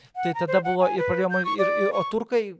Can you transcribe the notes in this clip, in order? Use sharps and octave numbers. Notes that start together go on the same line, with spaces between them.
F#5
A#5
C5
F#5
G#5
B4
G6
C#6
D5
C#6